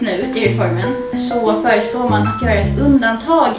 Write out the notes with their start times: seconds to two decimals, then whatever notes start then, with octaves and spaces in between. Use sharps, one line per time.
0.22 C4
0.45 A#2
0.84 B4
1.13 B3
1.31 F5
1.46 E4
1.69 A#4
2.09 G#2
2.25 E6
2.43 E2
2.63 C#2